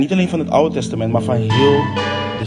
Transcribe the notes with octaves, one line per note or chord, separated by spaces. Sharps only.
F2 A3
G#2 A3
C2 G2 A#2 D#3 G#3 A5 B5
A3 A#3 G#4 B4 D5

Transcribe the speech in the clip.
niet alleen van het Oude Testament, maar van heel de